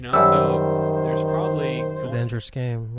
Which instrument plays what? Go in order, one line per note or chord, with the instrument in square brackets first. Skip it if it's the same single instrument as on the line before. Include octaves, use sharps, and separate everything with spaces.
[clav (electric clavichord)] F#2 G3 [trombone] D#3 [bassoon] C5 [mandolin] E6